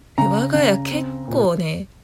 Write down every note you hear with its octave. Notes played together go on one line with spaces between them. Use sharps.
C#3 A#5
C#3
C4
A#2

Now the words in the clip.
で我が家結構ね